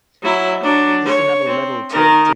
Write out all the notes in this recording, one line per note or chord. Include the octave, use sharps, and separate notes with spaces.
F#3 E4
F#3 D4
C#5
C4
D#3 A#4